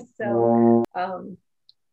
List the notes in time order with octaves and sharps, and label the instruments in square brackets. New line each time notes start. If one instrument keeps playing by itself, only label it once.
[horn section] A#2